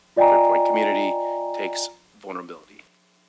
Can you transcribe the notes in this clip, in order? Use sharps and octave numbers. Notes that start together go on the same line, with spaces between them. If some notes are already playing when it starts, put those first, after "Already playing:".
F4 D5 D#5 G5 G#5 A#5